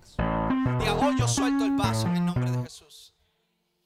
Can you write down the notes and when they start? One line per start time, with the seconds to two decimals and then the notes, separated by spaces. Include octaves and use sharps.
0.18 A1
0.50 C4
0.65 B2
0.79 E1
1.01 C4
1.19 A#2
1.37 C#4
1.83 A2
2.06 F3
2.36 B2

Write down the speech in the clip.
diga, hoy yo suelto el vaso en el nombre de Jesús.